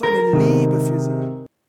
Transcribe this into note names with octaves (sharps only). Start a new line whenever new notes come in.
A#4
C3 D#3 G#3